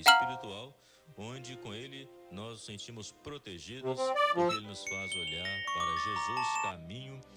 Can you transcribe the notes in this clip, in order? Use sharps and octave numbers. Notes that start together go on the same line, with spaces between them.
F5 F#5 A#5 F6 F#7
C3
C4
D5
F3
E6
C#7
G7
F7
A#6
C#6
D6
A6
A#5
A5
E7